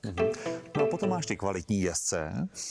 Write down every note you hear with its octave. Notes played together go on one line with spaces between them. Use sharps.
A3 G4
E3
A3 G4
A2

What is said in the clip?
Mm-hmm. No a potom máš ty kvalitní jezdce,